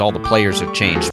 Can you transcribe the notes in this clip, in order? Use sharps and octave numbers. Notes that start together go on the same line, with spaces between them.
A2
G5 D6
G3 A3 G4
C#6
D#2 C#3
F3 G#3 F4 F#4 G#4 A4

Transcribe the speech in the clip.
all the players have changed.